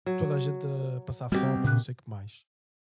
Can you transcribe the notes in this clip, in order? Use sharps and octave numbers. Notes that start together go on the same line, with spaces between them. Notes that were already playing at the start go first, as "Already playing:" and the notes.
F#3
B2 G3 G#3 C4 G4
A#2 C#3 F#6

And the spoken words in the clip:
toda a gente a passar fome e não sei o que mais.